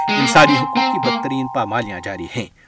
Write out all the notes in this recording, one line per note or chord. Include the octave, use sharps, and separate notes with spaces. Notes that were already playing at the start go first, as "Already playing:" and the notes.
Already playing: G5 A#5
G#3
A#3
G#5 C6
C4
C4 G5 A#5
A#3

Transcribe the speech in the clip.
انسانی حقوق کی بدترین پامالیاں جاری ہیں